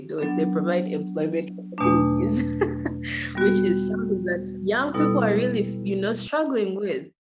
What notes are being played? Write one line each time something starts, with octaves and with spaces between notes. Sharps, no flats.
F#3 B3 D4
E2 B2 A3 D4
G3 B3 F#4
B2 G3 B3 E4 A4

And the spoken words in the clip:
do it. They provide employment opportunities, which is something that young people are really, you know, struggling with.